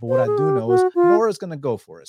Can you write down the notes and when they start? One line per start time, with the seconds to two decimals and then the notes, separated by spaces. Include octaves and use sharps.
0.09 C5
0.26 G#4
0.38 G4
0.67 F#4
0.95 F4